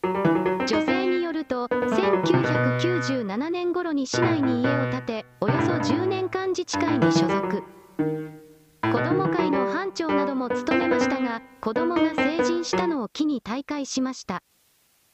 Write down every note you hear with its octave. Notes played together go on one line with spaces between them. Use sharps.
F#3
G3
E3
F#3
F#3
C4
D#4
C4
B3
B3
A3
G3
F#3
E3
C3
B2
B2
B2
A2
A2
B2
C3
G2
A2
B2
G2
A2
G2
A2
E3
E3
G3
F#3
D#3
A2
B2
D#3
E3
F#3
G3
G3
B3
C4
C4
B3
C4
B3
D#4
C4
B3
F#3